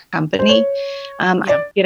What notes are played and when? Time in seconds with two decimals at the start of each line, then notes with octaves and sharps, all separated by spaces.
0.39 C5
0.49 C#5
1.49 D5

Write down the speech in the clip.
company um, yeah. i get